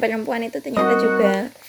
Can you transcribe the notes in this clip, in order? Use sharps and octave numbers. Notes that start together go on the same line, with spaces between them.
G3 C4 D#4 F#4 A#4 D#5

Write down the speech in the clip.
perempuan itu ternyata juga